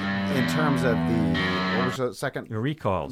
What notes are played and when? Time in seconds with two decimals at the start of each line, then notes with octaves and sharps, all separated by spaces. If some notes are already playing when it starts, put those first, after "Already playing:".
Already playing: G2
0.30 F#2
0.35 E2
1.34 F#2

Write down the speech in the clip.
in terms of the what was the second the recalls?